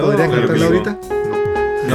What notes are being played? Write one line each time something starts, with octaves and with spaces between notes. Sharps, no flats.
F#4
G#4
G#4
G#4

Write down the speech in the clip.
¿Podría cantarla ahorita? No.